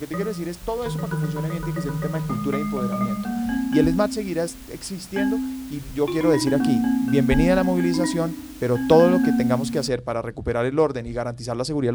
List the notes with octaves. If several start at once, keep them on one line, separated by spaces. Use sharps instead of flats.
F3
D#3
F3
D#3
F3
D#3
F3
D#3
F3
D#3
F3
D#3
G#3
G#3
G3
G3
G#3
A#3
C4
C4
C4
F4
D#4
D4
C4
A#3
C4
A#3
C4
C4
C4
D#4
D4
C4
A#3
C4
C4
A#3